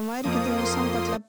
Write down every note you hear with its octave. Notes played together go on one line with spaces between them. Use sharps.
F2 F3 A#3 D#6
C6